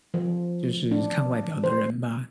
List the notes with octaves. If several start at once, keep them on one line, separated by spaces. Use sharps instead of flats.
F3
D4
C5